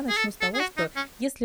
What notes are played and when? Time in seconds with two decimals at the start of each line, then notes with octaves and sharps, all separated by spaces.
0.09 G#4
0.17 A4
0.41 A4
0.54 G#4
0.59 F#4
0.77 D#4
0.96 C#4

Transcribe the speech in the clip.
начну с того, что если